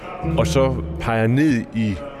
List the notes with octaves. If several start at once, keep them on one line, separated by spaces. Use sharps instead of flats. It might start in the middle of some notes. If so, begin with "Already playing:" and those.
D2 E3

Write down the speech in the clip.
og så peger ned i